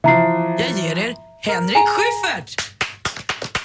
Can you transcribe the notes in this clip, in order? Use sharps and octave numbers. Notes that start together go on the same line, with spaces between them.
E3 F3 E5 A#5 C7
A#4
G#4 G#5 A#5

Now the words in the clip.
Jag ger er Henrik Schyffert!